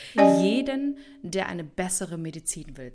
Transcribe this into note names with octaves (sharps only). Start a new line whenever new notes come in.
C#4 G4 D5 D#5 G#5